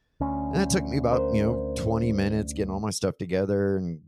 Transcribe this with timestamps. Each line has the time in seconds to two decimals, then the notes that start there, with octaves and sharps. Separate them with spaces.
0.20 D2 C#4
1.12 A#4 C5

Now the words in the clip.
And that took me about, you know, 20 minutes getting all my stuff together and